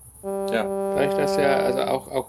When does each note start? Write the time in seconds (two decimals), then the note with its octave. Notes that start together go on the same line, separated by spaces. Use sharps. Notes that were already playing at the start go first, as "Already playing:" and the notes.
0.24 G3
0.59 G3